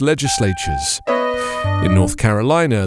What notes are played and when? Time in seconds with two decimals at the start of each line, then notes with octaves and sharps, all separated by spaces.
0.25 G5
1.07 B3 B4 C#5 D#5 E5
1.64 G2 D4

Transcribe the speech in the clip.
legislatures. In North Carolina,